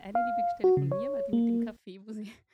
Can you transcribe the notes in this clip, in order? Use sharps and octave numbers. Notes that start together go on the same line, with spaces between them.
F5
F#4
C#3
C#5
A#3